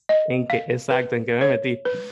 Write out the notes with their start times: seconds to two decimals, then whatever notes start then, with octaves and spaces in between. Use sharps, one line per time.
0.09 D#5
0.50 F5
0.91 B4
1.41 C#5
1.85 B4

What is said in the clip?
en qué, exacto, ¿en qué me metí?